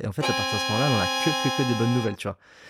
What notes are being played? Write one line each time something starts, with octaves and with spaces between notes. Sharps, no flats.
C4 G#5